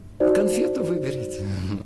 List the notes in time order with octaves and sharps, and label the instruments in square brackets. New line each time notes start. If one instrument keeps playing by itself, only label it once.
[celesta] D#4 F#4 C5 D5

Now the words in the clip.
Конфету выберет.